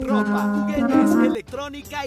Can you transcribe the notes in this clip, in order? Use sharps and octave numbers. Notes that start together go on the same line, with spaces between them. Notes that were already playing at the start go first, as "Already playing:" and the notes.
Already playing: C4
G#3
G#3
A#3 C#4
C4 D#4
G#3
A#3 F4